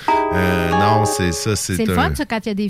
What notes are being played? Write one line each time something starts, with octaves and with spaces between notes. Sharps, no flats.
D#4 E4 G4 G#4 A#5
C#5 D5 G#5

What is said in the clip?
euh, non, c'est ça, c'est C'est le un- fun, ça, quand il y a des